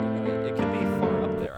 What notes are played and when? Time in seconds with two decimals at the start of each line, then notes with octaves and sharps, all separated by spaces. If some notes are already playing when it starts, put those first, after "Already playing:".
Already playing: A2 A3 C4
0.26 A3 C4
0.59 G2 A#3 D4
0.81 G3 A#3
0.91 D3
1.03 F#3 A3